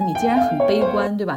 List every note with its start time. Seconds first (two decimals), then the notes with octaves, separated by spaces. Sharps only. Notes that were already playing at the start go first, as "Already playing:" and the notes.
Already playing: G#5
0.15 G5
0.37 F5
0.60 C#5
0.81 C5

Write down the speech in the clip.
你既然很悲观，对吧？